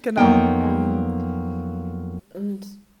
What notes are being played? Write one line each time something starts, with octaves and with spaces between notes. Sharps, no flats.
F2 F#3 A#3 B3 D#4 G5